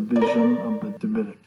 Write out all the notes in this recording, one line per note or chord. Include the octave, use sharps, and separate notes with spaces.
D5
A#4
D5